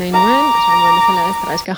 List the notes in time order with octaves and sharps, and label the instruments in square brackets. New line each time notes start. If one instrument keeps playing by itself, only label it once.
[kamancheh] A#5 D6